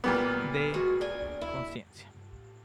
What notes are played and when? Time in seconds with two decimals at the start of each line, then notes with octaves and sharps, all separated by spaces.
0.04 A#2 G3 B3
0.74 G#3 F#4 G#4
1.01 D4 G#5
1.41 E4